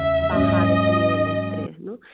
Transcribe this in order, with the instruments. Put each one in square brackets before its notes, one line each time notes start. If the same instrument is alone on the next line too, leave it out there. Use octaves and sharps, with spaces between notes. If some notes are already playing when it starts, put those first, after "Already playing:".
Already playing: [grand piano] E2 C#3 G#3 C#4 [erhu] E5
[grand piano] G#2 F#3 C#4 F#4 [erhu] D#5